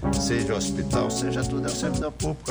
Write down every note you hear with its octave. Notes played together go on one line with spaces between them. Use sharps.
C#2 C#3 G3 C#4
B2 A3 C#4 F#4
C#3 F#3 B3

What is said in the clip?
seja o hospital, seja tudo, é o servidor público.